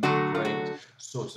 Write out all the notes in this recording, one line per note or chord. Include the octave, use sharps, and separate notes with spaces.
D3 F#3 A3 F#4
F4
F#4